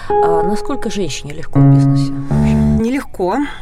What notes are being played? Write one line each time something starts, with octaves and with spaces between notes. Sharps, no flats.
G#4
C#3
D2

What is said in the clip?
А насколько женщине легко в бизнесе вообще? Нелегко,